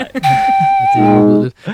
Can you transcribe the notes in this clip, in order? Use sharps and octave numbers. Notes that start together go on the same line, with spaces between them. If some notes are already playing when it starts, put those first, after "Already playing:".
G5
G#3 D#4